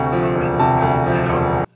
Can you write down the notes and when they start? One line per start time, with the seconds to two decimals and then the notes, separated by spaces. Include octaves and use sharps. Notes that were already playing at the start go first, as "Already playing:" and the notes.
Already playing: D2 C3
0.12 F3
0.35 E1
0.59 C3 A5
0.82 D2
1.06 F3
1.29 E1